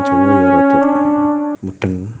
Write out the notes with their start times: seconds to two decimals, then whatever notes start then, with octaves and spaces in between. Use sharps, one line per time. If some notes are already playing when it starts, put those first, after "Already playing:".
Already playing: C#4
0.81 D4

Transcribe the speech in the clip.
Jawa ya rotok mudeng